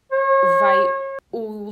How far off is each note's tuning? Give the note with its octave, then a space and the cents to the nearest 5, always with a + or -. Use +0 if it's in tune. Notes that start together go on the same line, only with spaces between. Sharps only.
C#5 -35